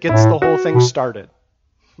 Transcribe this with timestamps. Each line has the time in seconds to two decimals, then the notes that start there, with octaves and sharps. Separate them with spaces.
0.09 A2 E4
0.42 F#4
0.75 B2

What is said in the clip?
gets the whole thing started.